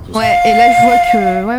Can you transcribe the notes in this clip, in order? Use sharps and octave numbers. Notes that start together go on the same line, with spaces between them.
F5